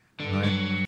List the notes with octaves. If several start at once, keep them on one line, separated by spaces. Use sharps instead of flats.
G2 D3
F#3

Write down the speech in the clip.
não é?